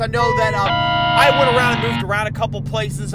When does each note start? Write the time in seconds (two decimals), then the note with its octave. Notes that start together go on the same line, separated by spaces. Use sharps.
0.16 B4 B5
0.66 A#2 D#4 F5 B5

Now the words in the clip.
I know that um, I went around and moved around a couple places.